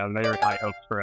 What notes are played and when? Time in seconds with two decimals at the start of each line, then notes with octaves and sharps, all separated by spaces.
0.24 D5
0.33 G4
0.42 G#5
0.51 F5